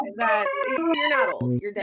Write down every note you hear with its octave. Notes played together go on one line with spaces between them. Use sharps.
D#5
C#5
C5
E4
B5
C5
B2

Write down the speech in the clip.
that, that, you're not old. You're dead.